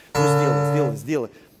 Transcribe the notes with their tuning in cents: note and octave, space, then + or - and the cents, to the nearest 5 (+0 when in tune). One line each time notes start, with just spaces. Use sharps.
D3 -40 A4 +35